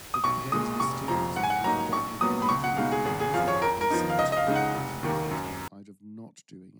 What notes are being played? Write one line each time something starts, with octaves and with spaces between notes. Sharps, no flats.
D#6
B1 C#6
A#2 G#3 D#6
F1 C#6
F2 F3 A#5
G#2 F#5
G#5
F#5
F#3 A#3 D#4 A#5
A#1 C#6
A#2 F#3 B3 D#6
B5
C#2 C#6
F#5
B2 G#3 D#4 F5
G#4
G#1 G#4
G#4
F#2 F3 F5
C#5
F2 A#4
A#4
F3 B3 D#4
F5
C#2 D#5
D#5
F5
C#3 G#3 D#4
F#5
F1
D#2 D#3 A#3
F#2